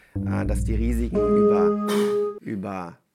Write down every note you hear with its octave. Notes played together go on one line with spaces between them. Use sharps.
G2
A#1
G#3 G#4